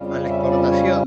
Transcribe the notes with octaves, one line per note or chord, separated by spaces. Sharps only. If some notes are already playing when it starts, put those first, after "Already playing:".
Already playing: F2 C#3 G3 C#4
F5
E5
D5
C#5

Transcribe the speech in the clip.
a la exportación